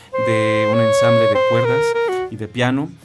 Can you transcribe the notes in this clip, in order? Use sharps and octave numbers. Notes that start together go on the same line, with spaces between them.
C5
C#5
C5
A#4
A#4
F#4